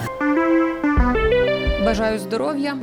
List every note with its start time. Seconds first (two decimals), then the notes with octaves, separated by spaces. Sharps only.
0.20 D4
0.37 E4
0.83 D4
1.00 B3
1.15 A4
1.32 B4
1.48 D5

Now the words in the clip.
Бажаю здоров'я.